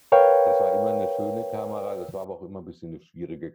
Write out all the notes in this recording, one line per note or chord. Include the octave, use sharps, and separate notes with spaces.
A#4 B4 C#5 F5 G5